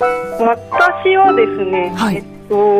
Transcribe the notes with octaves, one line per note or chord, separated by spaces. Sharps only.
B4 F#5 E6
E5
D5 E5 G5 A#5 C6 C#6
D4 F#4 G4 E6
A5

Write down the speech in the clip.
私はですね、はい、えっと、